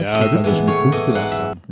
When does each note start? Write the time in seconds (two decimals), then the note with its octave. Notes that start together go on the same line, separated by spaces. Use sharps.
0.15 D#5
0.20 A2 E5
0.44 E3 G#3 B3
0.67 A2 C#5
0.92 E3 A3 D#5
1.15 G#2 F#5
1.32 E5